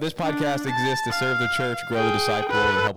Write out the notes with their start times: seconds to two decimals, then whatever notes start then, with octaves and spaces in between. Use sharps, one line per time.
0.23 D4
0.70 A5
1.10 F5
1.96 G#4 G5
2.49 A4 B4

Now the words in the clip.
this podcast exists to serve the church, grow the disciple, and help